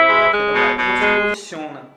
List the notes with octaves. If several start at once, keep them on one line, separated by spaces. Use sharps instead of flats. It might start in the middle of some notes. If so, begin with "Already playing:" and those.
Already playing: E4
G#3
G#3
B2
B2
G#3